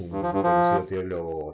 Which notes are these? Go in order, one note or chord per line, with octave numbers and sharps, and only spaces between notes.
G2
F3
G2
F3